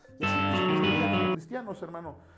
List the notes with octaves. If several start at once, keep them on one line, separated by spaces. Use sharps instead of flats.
G2 A4
G2
F#3
D#3
G2 B4
G2
F#3